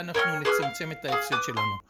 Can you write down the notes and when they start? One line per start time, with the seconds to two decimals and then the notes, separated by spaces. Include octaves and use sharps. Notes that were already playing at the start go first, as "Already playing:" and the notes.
0.14 A#4 C#5 G5 F6
0.45 G#4 B4 D6 F6
0.62 F5
1.08 G#4 F5
1.32 B4 D6 D#6
1.57 C6